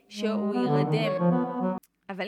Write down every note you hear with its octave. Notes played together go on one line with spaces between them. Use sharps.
G#3
B3
D3
D#3
C#5
F3
B3
B3
F#3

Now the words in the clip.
שהוא יירדם. אבל